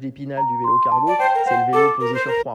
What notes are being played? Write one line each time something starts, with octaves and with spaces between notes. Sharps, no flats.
A#5
C6
A5
D5
C5 G5
A#4
C5 F#5
A4 D6
A#4
C5
A#4